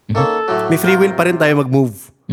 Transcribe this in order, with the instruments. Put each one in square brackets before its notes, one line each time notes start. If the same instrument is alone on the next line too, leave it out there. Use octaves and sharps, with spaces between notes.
[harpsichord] D#3 A#3 C#4 [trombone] A4
[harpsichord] A2 F#3 [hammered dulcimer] F#4 G4
[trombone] C3 [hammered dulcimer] F4 A#4 G5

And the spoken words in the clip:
May free will pa rin tayo mag-move.